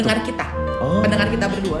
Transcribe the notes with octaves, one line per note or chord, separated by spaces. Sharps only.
E4
D#2 C5
G2 E3